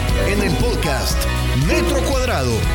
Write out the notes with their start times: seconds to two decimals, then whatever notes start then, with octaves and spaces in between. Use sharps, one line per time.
0.17 D#2 C#3 G3 C#5 D5 B6
0.37 E2 C3 F3 G3 A#3
0.82 E5 G#5 C6 G#6
1.28 A#5 A6
1.69 A#1 E4 F4 B4